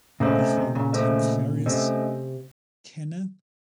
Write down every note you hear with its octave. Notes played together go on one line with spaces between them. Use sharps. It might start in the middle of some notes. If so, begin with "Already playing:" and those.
A#2 C#3 A3 C#4 A4 C5 D#5
C3
C3
A#2 C#3
A3 C#4 A4 C5 D#5
C3 A3 C#4 A4 C5 D#5